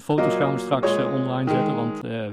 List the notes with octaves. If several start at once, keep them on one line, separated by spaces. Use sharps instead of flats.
A#2 F#3 A#3 D#5
A#2 G#3 C#5
D#3 G#3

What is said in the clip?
Foto's gaan we straks online zetten, want